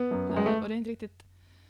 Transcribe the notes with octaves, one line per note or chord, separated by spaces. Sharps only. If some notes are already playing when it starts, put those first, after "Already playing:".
Already playing: B3
F#2
F#2
G#3
A3